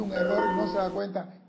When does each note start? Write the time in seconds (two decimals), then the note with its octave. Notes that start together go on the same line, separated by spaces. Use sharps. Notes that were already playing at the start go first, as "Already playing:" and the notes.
0.16 C5
0.23 B4
0.31 F#4
0.38 E4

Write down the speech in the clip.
un error y no se da cuenta,